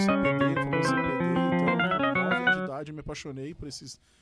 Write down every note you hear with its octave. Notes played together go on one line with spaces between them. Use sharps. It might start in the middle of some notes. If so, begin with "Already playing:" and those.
Already playing: G3
C#4 D#5
C#3 C#5
C#3 C#5
C#3 C5
E3 B4
C4 C5
B4
C4
F3
C4
F3
A#3 C5
F5
F#3
E5
C#4 D#5
F#3 C#5
B3 F5
F#3 F#5